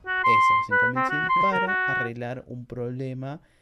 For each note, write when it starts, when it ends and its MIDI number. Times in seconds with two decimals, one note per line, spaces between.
0.07 0.19 66
0.24 0.61 84
0.71 0.87 71
0.96 1.06 60
1.09 1.27 66
1.29 1.51 84
1.52 1.66 70
1.67 2.04 66